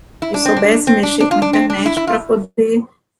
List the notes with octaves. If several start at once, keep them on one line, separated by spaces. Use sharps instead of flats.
E4
D4
C4
D4
C4
D4
D4
F4
D4
C4
D4
E4
E4
F4